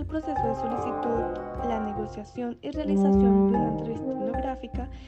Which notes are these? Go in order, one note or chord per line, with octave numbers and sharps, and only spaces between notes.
D#4
C4
C4
G#4
D3
G#3
B2
F#5
F#4
C4
A#4
G3
D#3
C4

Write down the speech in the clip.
el proceso de solicitud, la negociación y realización de una entrevista etnográfica